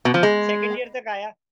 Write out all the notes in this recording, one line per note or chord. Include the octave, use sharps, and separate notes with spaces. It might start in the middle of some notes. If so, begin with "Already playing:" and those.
B2
F3
G#3